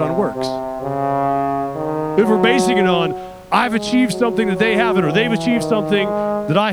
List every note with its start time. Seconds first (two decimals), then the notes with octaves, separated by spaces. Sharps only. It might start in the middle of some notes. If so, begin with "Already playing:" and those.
Already playing: C3
0.35 C3
0.82 C#3
1.75 D#3
2.23 F#3
3.63 G#3
4.10 F#3
4.56 F#3
5.03 E3
5.50 D#3
5.97 G#3